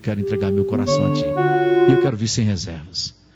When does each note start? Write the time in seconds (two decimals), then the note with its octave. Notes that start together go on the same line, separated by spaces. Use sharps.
0.20 G4
0.71 B3
0.87 D3 C#5
1.36 F4 F#4